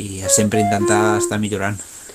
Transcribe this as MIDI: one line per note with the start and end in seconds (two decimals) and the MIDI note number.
0.25 0.45 73
0.53 0.80 77
0.80 1.25 65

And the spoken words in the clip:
sempre intentar estar millorant.